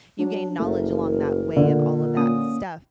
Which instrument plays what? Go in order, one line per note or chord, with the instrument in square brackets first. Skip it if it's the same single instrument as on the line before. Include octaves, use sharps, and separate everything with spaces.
[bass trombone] F#3 [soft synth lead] D4
[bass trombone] F#1 [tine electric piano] A3 [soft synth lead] A#4
[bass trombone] A#2 [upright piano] D3
[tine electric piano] A#3 C#4 D#6